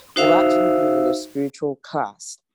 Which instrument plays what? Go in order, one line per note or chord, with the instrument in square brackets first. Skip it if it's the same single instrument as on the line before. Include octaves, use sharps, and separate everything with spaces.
[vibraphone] D#4 F#4 C5 E5 F5 E6